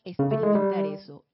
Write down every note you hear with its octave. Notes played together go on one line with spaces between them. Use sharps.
C#3
A3
G#3
G3